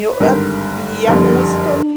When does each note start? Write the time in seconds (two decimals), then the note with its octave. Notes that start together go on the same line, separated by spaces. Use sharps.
0.12 B4
0.20 G#1 G2 D3 A#4
1.08 F#1 F2 D3 G3